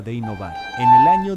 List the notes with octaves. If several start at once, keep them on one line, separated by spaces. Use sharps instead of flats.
G5
G5
A5